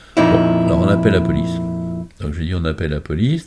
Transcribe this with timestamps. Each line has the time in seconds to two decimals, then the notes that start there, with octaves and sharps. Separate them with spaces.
0.17 F2 A#2 D#4 E4